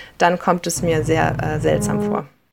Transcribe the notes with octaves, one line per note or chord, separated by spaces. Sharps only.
A1 B2 D3
G#3